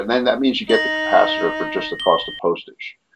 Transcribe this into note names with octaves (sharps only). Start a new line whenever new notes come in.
D#4 A#6 F#7
G7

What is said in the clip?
and then that means you get the capacitor for just the cost of postage,